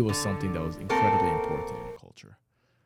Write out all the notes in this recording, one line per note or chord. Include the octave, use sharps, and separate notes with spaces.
D3
A3 A#3 C4 A4 A#4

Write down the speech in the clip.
was something that was incredibly important in a culture.